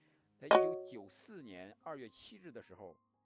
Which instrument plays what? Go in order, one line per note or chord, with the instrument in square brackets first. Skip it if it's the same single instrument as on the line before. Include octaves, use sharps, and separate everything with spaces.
[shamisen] F#4 C#5 D#5